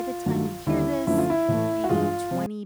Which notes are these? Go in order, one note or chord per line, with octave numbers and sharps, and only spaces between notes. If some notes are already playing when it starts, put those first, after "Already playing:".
Already playing: F4
G2 D#3 F#3 A3
D#2 D3 G3 E4
F#2 D3 F3 A3 E4
F4
E4
A2 E3 A3
F#4
G2 E3 G#3 F4
C3 F3